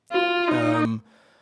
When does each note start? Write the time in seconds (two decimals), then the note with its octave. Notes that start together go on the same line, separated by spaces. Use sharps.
0.12 F4
0.48 D#4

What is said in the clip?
Um,